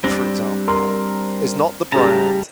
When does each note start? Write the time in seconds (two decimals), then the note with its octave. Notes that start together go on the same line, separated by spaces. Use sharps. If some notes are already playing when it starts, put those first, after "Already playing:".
0.04 G3 C4 D4 A#6
0.68 A#4 C6
1.92 C#3 G3 A5 A#5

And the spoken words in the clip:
for example, is not the brand,